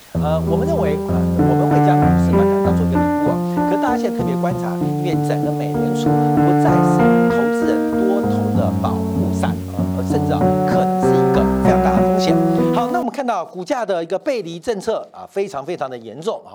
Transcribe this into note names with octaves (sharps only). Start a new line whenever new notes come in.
E2
G3
G3
F2
D3
D3
F2
G3
F2
D4
F3
D4
A#3
F3
F3
D3
D3
D3
A#3
D3
D3
F3
A#3
A#3
D#4
A#3
G#2
F#2
A3
F#2
F#2
F#2
D3
F#3
F#3
C3
C2
F#3
F#3
E3
B3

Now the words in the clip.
呃，我们认为啊，我们会将股市反弹当做一个礼物啊。可大家现在特别观察，因为整个美联储不再是投资人多头的保护伞，而而甚至啊，可能是一个非常大的风险。好，那我们看到股价的一个背离政策啊，非常非常的严重啊。